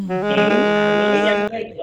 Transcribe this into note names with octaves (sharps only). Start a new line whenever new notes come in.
F#3
G#3
G#3
G#3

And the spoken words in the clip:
Eh, La González.